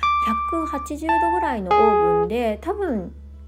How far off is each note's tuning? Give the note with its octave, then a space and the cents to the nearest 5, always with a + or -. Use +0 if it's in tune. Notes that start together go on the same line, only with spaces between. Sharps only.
D6 +0
A5 +5
G#4 +5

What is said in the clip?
180度ぐらいのオーブンで多分